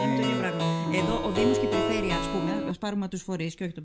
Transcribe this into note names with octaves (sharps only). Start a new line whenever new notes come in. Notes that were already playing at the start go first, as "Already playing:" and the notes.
Already playing: D#4 B4
C#5
A3
C#5
C#5
E3 B4
D#4
F#2 E4
G#2 F#4
A3 E4
E3 C#4
D#4
C#4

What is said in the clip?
Λέμε το ίδιο πράγμα. Εδώ ο Δήμος και η Περιφέρεια, ας πούμε, ας πάρουμε τους φορείς και όχι τον